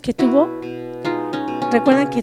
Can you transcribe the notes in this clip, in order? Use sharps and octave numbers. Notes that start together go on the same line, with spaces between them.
B2 E4 F#4
B2
G#3 D#4 F4
C#4 D#4
B2
C#4
D4
C#3 C#4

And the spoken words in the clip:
que tuvo recuerdan que